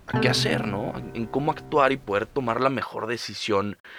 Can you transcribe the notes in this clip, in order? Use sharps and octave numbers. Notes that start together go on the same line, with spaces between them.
C2 B2 A3